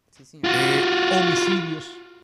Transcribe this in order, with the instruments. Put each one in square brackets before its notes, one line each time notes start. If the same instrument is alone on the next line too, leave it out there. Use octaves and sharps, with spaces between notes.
[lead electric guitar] F4 F#4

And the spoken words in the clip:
Sí, señor. Eh, homicidios.